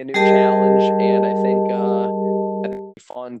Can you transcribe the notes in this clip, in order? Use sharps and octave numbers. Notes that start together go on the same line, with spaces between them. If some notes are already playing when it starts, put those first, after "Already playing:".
G3 G4 G#4 A#4 D#5 A5